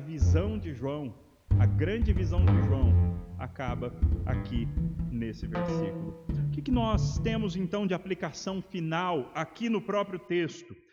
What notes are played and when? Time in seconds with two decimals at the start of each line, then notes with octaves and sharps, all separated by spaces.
0.21 F2
1.51 G2
2.02 E2
2.09 F2
2.16 G2
2.38 F2
2.47 G2
2.56 F2
2.82 F2
3.68 E2
4.02 E2
4.12 F2
4.30 A2
4.34 G2
4.55 D3
4.77 E3
4.99 E3
5.43 E3
5.55 F3
5.68 E3
6.29 D3
6.73 C3
6.94 D3
7.16 E3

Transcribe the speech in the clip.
visão de João, a grande visão de João, acaba aqui nesse versículo. O que, nós temos então de aplicação final aqui no próprio texto?